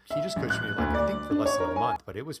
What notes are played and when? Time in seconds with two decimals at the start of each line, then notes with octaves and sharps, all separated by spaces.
0.10 E5
0.36 A1
0.50 F#6
0.78 D2
0.94 D5
1.31 D4
1.46 C#5
1.60 A#4
1.76 G#5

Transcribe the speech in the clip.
He just coached me like I think for less than a month, but it was